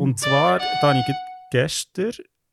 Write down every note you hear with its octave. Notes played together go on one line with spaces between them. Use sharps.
D5
F#5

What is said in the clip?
Und zwar, da habe ich ge- gestern,